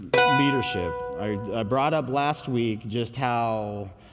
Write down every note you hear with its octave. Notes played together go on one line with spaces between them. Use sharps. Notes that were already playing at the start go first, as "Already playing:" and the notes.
B4 F#5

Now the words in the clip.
leadership. I, I brought up last week just how